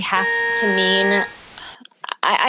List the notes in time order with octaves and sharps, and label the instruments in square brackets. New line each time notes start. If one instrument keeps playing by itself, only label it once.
[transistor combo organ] A#4 G#5